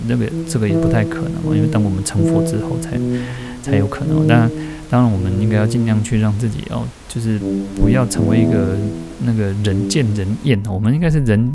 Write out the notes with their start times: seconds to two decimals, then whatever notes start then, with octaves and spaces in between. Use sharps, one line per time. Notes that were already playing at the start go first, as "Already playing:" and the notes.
0.31 E3
0.69 E3
1.43 D#3
2.18 E3
2.93 B2
3.67 C#3
4.04 D#3
5.16 A#2
7.40 G2
7.78 G2
8.15 E2
9.64 G2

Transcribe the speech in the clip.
那个这个也不太可能哦，因为等我们成佛之后才才有可能。当然，当然我们应该要尽量去让自己哦，就是不要成为一个。那个人见人厌，我们应该是人，